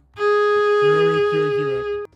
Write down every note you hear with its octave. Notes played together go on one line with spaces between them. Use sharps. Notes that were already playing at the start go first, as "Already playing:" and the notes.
G#4